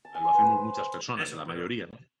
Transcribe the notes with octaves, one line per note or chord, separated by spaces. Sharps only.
A5
G#5
C6
B4
C5